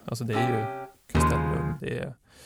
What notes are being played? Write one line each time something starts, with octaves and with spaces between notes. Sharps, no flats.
C3 C#4 G4
D#2 C#3 F3 G#3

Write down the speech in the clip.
Alltså det är ju Castellum, det är